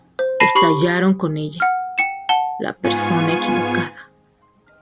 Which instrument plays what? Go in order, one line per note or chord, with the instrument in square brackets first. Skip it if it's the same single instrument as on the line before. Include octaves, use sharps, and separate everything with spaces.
[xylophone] C5
A5 B5 A#6 C7 D#7 E7
G4 B5 C#6 C7 F#7
F#5 F6
G5 C#7 E7
F#5 A5 G7
[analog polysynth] G#2 B3 F4 G#5 C#6 D#7